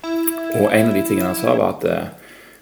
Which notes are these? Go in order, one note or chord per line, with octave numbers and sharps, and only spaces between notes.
E4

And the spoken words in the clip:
Og en av de tingene han sa, var at eh,